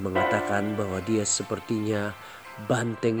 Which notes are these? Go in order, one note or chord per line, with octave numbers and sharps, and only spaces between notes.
D4 F4 C5 E5 F#5 B5